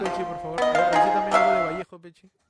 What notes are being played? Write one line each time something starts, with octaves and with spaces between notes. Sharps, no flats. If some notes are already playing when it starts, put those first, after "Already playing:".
F3
B3 D#5
C5 F5
D#4 F4 G#4
D3 F#3 E5 F5